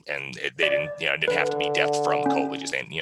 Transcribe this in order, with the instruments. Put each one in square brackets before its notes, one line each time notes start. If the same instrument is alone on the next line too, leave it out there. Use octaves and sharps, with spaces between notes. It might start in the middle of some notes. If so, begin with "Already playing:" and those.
[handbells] D5
[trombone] D3 [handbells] B4
[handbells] C#4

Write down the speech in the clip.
And it, they didn't, you know, didn't have to be death from COVID, just, you